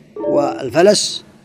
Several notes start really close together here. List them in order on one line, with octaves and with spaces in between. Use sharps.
G#4 E4 D5